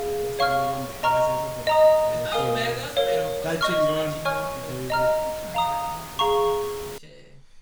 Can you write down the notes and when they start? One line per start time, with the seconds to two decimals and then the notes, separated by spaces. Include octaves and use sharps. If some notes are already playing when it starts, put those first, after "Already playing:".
Already playing: G#4 F5
0.39 C#5 F5 C#6 F6
1.03 D#5 A#5 C#6 F6
1.67 D#5 A#5 D#6
2.32 A#4 F5 G#5 D#6
2.96 A#4 C#5 F5
3.61 D#5 C#6 F6
4.25 C#5 G#5 C#6 F6
4.90 D#5 A#5 F6
5.54 F5 A#5 D#6
6.19 G#4 F5 A#5 C#6